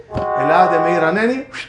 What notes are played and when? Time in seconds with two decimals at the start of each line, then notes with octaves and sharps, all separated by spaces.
0.11 G#3 F#4 G4